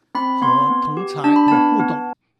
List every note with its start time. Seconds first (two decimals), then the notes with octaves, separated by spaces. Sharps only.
0.15 C4 B5
0.42 B3 C6
0.69 B3
0.97 G4
1.24 D4 A5
1.36 B5
1.48 B3 A5
1.80 B3